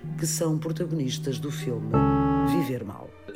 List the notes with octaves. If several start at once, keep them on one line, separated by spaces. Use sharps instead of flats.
D#3
C#2 C#4 A4 E6